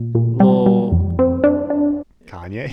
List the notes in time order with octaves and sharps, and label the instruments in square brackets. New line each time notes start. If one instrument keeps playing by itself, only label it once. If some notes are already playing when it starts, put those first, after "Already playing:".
Already playing: [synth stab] A#2
A#2
G3
G3
F2
C4
D4
D4